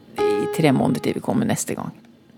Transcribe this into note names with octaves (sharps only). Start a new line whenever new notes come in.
G#4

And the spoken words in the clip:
i tre måneder til vi kommer neste gang.